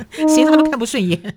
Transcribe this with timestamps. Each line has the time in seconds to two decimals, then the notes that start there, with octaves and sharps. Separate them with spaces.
0.20 D#4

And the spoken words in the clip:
谁他都看不顺眼。